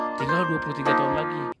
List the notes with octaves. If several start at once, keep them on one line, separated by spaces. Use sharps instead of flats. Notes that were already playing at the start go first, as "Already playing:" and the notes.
Already playing: A#3 D4 F4 D#5
A#4
C5
F3 A#3 D#4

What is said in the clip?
Tinggal 23 tahun lagi.